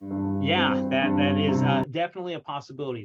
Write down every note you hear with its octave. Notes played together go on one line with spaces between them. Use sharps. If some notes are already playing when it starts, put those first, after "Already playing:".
Already playing: G2
G2
C4
G2
C3